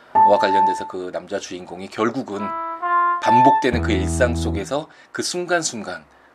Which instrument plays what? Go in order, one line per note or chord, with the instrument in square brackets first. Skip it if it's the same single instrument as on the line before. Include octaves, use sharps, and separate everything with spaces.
[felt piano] A5
[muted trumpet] E4
F4
A5
[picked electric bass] E2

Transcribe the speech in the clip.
와 관련돼서 그 남자 주인공이 결국은 반복되는 그 일상 속에서 그 순간순간 아,